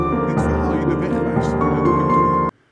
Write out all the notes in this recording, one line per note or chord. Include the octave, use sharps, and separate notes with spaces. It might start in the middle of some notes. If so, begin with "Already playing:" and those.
Already playing: D#2 D3 F3 D6
A#3
D#2
D3
F3
A#3
D#2
D3 C#6
F3 C6
A#3 C6